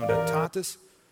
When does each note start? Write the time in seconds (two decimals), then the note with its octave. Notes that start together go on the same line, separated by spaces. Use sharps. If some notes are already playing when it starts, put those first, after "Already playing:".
Already playing: D5 F5
0.09 A#4